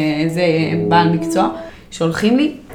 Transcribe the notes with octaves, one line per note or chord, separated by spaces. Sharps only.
E3
G#2
E4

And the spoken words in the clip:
איזה אה, בעל מקצוע שהולכים לי.